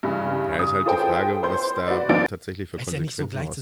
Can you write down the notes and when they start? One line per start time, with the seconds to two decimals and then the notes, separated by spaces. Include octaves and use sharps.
0.03 G2 C#3 E3
0.59 D#6
0.86 F4 G#4 A4 C5 G5
1.43 C5 C6 G6
1.88 F#4 B4 D5
2.09 G1 F3 D4 D5 A6 D7